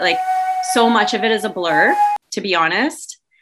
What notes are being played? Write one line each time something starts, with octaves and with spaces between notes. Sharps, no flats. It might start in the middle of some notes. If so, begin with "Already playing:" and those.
Already playing: F#5
G#5
G#5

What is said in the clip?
Like so much of it is a blur, to be honest.